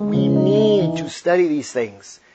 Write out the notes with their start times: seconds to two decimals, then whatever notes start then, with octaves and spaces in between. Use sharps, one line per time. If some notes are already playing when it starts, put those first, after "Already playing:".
Already playing: G#3
0.14 C#3
0.36 D#4
0.57 D#4
0.79 E3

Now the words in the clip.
We need to study these things.